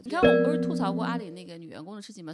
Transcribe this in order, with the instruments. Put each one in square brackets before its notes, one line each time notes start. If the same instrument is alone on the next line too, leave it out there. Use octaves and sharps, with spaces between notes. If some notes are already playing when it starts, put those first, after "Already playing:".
[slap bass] F3 B3 C4 [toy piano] A#4 D5